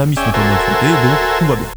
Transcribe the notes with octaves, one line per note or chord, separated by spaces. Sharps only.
C#4 G#4 D5 E5 G5
F#4 A4 A#4 C5 E5 G#5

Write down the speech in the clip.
amis sont en bonne santé, donc tout va bien.